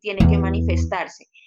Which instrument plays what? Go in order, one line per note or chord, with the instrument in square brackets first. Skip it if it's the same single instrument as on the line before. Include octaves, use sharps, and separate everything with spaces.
[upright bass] E2 E4